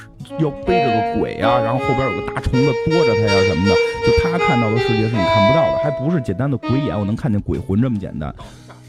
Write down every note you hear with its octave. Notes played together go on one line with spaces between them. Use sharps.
C#4
A#3
C#4
G#4
A#4
A#4
A#4
A#4
A#4
G#4
G4
E4
D#4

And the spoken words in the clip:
要背着个鬼啊，然后后边有个大虫子多着他呀什么的，就他看到的世界是你看不到的，还不是简单的鬼眼，我能看见鬼魂这么简单。